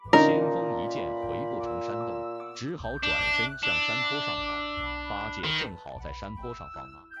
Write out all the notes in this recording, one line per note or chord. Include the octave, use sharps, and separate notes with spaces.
A#2 D3 C#4 D#4 A#4
D4
D4
D#3